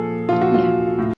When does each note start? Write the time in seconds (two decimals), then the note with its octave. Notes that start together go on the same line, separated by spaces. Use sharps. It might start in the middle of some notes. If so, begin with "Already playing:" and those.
Already playing: A#2 F3 G#4 A4
0.29 A#2 F3 F4
0.41 F#4
0.54 F4
0.98 A2